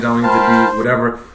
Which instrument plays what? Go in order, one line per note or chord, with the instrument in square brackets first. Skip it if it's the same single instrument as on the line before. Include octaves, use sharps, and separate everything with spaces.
[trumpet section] A#4 G5 B5 [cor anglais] C5 [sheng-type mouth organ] F5 A5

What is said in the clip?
I don't need to be whatever.